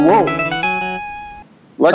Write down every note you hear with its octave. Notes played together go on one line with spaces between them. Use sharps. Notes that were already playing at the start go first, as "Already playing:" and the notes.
Already playing: C#4
D3
E3 E5
E5
E3
F#5
F#3 G#5
F#3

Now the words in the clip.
want. Like